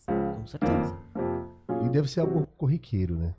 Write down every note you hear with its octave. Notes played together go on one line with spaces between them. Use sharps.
C#2 C#3 F3
F#1 F2 D#3 A#3
F2 C3 F3 A#3
A#2 F#3 C#4 F4 G#4
C3 F#3 C4 F#4